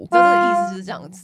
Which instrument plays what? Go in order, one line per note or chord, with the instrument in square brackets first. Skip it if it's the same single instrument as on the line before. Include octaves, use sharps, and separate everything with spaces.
[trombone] F4